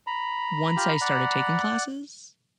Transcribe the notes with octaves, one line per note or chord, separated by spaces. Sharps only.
A#5 B5
F4 G4
D5 F#5